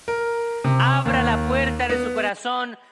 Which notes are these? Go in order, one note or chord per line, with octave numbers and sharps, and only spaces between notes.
A#4
C3
D#2
B3